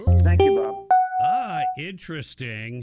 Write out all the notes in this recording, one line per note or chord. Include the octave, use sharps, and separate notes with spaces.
F2
G4
F#5